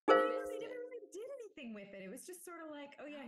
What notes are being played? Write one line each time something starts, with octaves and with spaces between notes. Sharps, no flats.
D#4 G#4 A#4 C5 F5